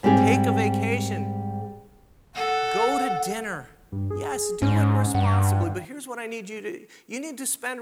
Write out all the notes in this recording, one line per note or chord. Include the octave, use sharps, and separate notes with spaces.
G#2 G3 C4 G4 G#4
A4 F#5
G2
G#4
G#2 C#4
G2 F#5